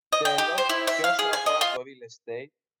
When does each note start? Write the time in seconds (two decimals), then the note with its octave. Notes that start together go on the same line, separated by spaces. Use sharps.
0.13 D#5
0.25 G5
0.38 G4
0.58 C5
0.69 E4
0.87 E5
1.04 F5
1.19 G#4
1.33 G#5
1.46 D#5
1.61 F4